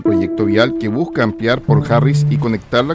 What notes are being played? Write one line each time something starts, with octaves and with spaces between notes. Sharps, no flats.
E4
D3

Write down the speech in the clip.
proyecto vial que busca ampliar por Harris y conectarla